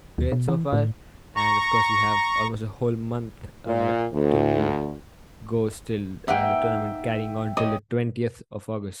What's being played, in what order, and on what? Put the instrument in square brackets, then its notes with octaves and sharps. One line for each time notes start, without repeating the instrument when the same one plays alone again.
[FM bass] D#2
B2
E3
A2
[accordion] A#5 C#6
[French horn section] A#2
D2
[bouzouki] A#3 D#4 F#5 [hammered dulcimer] E5 G5
[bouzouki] C4 C#4 [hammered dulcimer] D#5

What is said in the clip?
great so far, and of course we have almost a whole month uh, to go still. Uh, the tournament carrying on till the twentieth of August.